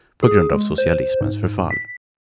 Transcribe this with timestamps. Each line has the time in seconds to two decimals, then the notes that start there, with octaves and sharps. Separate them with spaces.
0.23 G#4
0.53 G#3
0.78 C5
1.21 G#2
1.71 B6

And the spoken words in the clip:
på grund av socialismens förfall.